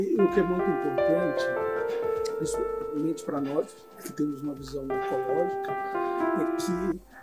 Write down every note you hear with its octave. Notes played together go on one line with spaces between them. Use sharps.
F4
G4
D5
C5
C5
A4
A#4
A4
A#4
A4
G4
G4
G4
F4
E4